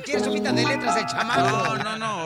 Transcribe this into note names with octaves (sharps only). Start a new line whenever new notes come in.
G#3 B3
B2 D#4
A5 D6 F#6 B6 D#7
F5 G#5 A5 D#6 E6
C3 F5